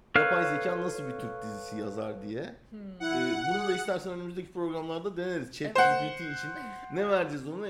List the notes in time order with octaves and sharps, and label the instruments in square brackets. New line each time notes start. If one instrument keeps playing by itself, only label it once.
[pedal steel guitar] A4 B4 C#5 F5 F6
[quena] E4 [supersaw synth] F#5
[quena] G#4
[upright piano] C5 F#5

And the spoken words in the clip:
yapay zeka nasıl bir Türk dizisi yazar diye. Ee, bunu da istersen önümüzdeki programlarda deneriz. Chat Evet, GPT için. ne vereceğiz ona?